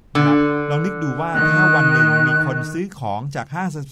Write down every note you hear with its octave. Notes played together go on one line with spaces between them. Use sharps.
D3
D#3 F#6